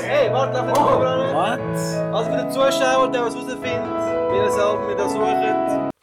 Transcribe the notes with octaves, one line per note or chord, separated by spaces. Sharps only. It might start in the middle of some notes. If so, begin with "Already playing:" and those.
Already playing: B2 A3 E4 E5
E5
B2 A3 D#5
E4 E5
A2 E3 A3 D#5
C#5
A2 E3 A3 C#5
D#5
E5
C#3 G#3 B3 D#5
E4 E5
C#3 G#3 B3
A2 G#3 B3 E4 E5
E4 E5
B4 B5
A2 G#3 B3 B4 B5
C#5 C#6
B4 B5
C#3 G#3 B3 A4 A5
E5
F#4 F#5
E4 E5
C#3 G#3 B3 D#5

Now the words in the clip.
Hey, warte, lauf nicht oh. ran. What? Also für den Zuschauer, der was herausfindet, welches Album wir da suchen.